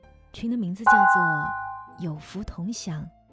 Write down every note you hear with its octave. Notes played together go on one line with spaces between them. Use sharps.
G5 G#5 C6 F#6